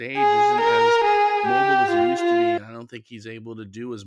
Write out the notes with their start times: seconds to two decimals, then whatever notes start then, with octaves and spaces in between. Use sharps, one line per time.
0.17 G#4
0.60 A#4
1.04 G#4
1.47 G4
1.91 F4
2.19 F4